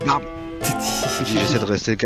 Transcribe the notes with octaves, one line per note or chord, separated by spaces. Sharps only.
E3
A3 C4 F4
C#4 F#4
F4 G4 E5
B2 F3 E5